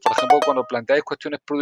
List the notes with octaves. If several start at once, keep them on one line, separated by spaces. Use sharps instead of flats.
A5
D#5
F#5
D#5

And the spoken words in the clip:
Por ejemplo, cuando planteáis cuestiones